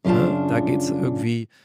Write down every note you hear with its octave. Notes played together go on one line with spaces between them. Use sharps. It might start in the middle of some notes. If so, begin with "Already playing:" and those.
F#2 C#3 D4 F4 A5